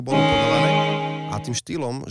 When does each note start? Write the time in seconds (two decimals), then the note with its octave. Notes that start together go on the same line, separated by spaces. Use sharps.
0.11 D#3 G#3 C#4